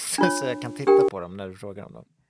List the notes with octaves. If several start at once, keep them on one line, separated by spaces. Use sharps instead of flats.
D4 F4 C#5
D4 G4 A#4 G5